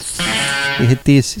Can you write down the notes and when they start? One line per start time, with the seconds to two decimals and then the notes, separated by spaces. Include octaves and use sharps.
0.20 F3
0.26 A2
0.32 A3
0.38 C#3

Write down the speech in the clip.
derretesse.